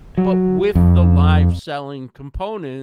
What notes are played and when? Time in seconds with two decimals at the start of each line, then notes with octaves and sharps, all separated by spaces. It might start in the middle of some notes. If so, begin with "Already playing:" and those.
0.18 F#3
0.75 F2